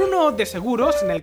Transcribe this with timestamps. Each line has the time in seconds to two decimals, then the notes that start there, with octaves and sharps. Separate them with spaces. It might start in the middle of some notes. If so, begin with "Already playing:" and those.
Already playing: C5
0.82 D5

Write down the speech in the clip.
uno de seguros en el